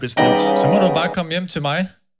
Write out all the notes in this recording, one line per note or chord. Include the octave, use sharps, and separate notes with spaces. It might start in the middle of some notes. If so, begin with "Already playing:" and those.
C#3 G3 B3 D#4 D5 G5 A#5